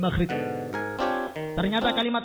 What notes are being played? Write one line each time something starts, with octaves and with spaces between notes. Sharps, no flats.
G#2 B2 D3 F#5
G#2 A#4 G#5
C4 D4 F4 G4 C#5 G#5
D#3
C4 D4 F4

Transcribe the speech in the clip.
maghrib. Ternyata kalimat